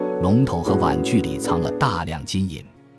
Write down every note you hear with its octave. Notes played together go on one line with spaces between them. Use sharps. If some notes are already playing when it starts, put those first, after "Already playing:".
Already playing: F#3 B3 D4 A4 C#5
A2 G#3 C#4 F#4 B4
B3 D4 G#4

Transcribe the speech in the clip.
龙头和碗具里藏了大量金银。